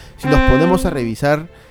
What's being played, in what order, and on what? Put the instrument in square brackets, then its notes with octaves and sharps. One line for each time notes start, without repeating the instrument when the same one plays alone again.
[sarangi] C4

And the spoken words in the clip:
si nos ponemos a revisar